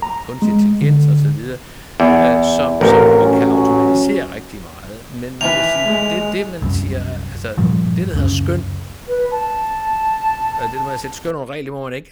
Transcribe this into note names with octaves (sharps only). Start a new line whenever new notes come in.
A#5
G#3
D3
E2
A1 F2 F4 A#4
F#3 C#4
D#2 E3 E5 F7
G#3
C2 F#2
G2 A#2 F3 G3
C#2 F#2 C#3
B4
A5